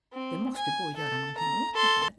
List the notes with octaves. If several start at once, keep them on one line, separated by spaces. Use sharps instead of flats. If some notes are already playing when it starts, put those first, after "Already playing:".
C4
G#5
A4
A#5
A4 C6